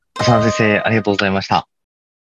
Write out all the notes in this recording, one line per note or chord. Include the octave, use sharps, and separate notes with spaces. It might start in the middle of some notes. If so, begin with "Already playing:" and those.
C5 D#5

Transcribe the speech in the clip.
浅田先生、ありがとうございました。